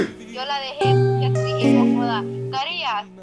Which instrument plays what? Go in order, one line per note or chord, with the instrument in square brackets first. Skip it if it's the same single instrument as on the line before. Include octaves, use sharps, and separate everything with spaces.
[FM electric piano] B2 G4 [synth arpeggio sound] G5
[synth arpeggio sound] D#5
A#3 C#4